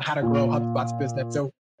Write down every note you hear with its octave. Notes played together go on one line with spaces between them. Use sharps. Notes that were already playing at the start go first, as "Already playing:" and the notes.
A#2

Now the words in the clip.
how to grow hubspot's business so